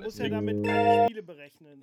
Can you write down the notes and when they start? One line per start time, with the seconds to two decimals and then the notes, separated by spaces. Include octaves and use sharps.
0.16 G#2
0.64 A#4 F5 A6 E7